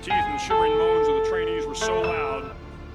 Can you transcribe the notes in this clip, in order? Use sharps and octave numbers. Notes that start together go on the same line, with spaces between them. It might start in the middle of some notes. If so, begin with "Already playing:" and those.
G#4
A4
A3
E6